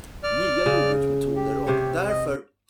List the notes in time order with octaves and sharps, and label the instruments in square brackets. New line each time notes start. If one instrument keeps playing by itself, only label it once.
[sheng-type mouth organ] D5 F6
[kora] C#3
[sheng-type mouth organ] G4
[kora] C3 C5 C#5
[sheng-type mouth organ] D#5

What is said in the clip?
nya jordbruksmetoder. Och därför